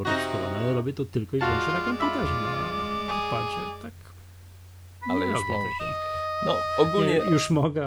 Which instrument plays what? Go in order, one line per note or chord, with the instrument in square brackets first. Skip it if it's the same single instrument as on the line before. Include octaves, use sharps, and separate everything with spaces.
[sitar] C3 D#4 F#4
[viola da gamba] G#3 D5 [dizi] F4 [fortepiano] F#4 F5 A5
[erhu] F4 [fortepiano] E5 B5 [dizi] D6
[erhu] G#4
[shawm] B5
D#5
D#5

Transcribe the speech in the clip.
Worda przyspawany, ale robię to tylko i wyłącznie na komputerze, na iPadzie, tak. Ale już możesz. No, ogólnie. Nie, już mogę,